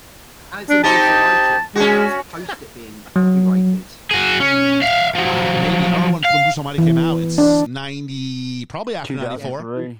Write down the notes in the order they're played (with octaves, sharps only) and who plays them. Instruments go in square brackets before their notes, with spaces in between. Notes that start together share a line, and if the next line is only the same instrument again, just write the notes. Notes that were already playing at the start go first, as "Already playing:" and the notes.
[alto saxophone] D4
[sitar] C4 D#4 G4 [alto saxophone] A5
[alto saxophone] G#3 [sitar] C#4 F#4
[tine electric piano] F#3
[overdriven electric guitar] F#4 G#4
C#4
E5 F5
F3 F#3
F5
[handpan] E3
D4